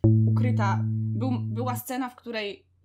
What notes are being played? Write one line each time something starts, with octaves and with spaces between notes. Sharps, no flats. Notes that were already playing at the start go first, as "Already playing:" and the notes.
A2